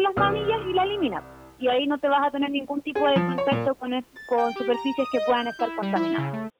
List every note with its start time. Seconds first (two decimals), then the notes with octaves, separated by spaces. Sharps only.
0.17 C2 E3 D5 D#6 F6
2.95 G#4
3.16 F3
3.38 C#5
3.52 A#2
4.16 A6
4.37 G5
4.55 G4
4.73 A#5
4.99 D#6
5.13 D#5
5.36 G6
5.59 E4
5.82 G3
5.95 E4
6.18 C#3
6.33 A3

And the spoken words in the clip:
las manillas y la elimina. Y ahí no te vas a tener ningún tipo de contacto con, con superficies que puedan estar contaminadas.